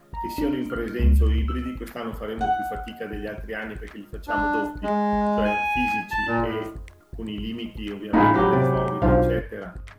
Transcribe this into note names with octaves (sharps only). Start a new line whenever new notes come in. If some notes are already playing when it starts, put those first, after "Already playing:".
A#5
D4
F6
C#2
E6
F#5
D4
G#3
G#5
A5
A#2
A2
A2 C#3 E3 D#4 F4 B4
F#3 G4
C3 D5
B1 F3 D4 F4 F5